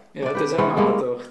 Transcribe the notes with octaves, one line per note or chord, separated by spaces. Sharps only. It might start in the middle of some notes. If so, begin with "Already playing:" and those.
D4 D5
G4 B4
E3 G#3 B3 C#4
G3 G#3 A#3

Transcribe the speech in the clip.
Ja, das haben wir auch gedacht.